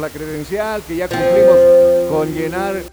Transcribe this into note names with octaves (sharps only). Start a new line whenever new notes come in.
F3 C4